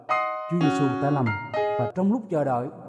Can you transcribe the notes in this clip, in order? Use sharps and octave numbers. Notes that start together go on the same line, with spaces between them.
D#5 F#5 C6 D#6 C7
C#4 F#4
A#5 F6 C7
G#4 D#5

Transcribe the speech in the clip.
Chúa Giêsu đã lầm và trong lúc chờ đợi,